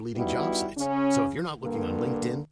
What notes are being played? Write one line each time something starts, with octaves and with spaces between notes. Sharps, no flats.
G3 B3 D#4 E4 F#4
C#3 C#4
G2 D3 A#3